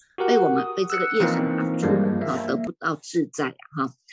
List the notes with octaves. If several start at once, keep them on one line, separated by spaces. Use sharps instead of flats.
F#4 G4 A#4 F#5
D#6
E6 F#6 C#7
E3 F3 A#3 C4 D#4
G2 F3 G3 G#3 A#3
A#3 E5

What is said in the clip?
被我们被这个夜神绑住了，哈，得不到自在啊，哈，